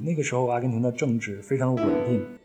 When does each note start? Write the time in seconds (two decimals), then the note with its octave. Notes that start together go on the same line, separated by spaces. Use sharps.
1.77 E4
1.83 D3
1.88 B3